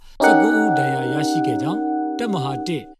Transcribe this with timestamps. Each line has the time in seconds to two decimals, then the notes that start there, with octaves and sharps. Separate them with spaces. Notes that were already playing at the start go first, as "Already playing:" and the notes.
0.20 C#4 D#4 G4 A#4 F#5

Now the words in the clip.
19ဦးဒဏ်ရာရရှိခဲ့ကြောင်း တပ်မဟာ1